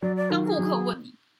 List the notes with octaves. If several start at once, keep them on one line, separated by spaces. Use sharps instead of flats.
F#3 D5
D5
D#3 F4
A#4
G#4
F#3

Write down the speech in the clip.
当顾客问你